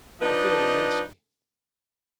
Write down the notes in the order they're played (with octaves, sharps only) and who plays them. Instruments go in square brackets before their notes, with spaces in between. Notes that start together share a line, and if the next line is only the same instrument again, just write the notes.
[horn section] F3 D4 D#4 B4 D#5